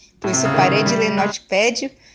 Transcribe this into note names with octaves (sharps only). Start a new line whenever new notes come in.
A2
C3
C#3
D#3
G3
G#3